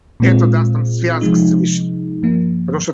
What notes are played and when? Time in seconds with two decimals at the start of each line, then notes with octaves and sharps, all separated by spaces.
0.20 A#2 G#3 C4 F4
1.21 C3 F3 G#3 D#4
2.22 G2 F3 A#3